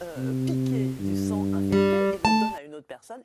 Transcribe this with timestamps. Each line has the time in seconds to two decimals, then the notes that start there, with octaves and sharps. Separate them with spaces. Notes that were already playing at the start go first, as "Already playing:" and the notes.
0.17 C3
1.00 G2
1.72 G3
2.25 A3 A5